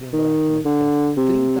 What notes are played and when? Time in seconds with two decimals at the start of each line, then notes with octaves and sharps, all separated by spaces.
0.13 D#3
0.65 D3
1.17 C3